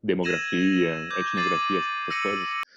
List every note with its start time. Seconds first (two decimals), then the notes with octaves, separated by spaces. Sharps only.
0.23 E6 G#6 A#6 D#7 E7 F#7
1.10 D6 G6 G#6
1.37 D6 A6 C7 D7 D#7 F#7
2.10 E6 A#6 C#7 D#7 F#7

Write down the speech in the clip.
demografia, etnografia, essas coisas,